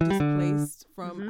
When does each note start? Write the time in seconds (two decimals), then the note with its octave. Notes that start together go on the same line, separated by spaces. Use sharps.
0.01 E3
0.10 G3
0.20 D3